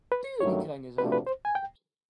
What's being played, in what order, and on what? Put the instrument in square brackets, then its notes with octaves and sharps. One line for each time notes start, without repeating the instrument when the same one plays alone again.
[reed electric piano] B4
[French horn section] G2 D#3 F#3 A3 C#4 [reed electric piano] C#5
[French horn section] C3 F3 A3 D4 F#4 [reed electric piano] B4
[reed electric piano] B4
C5
G#5
G5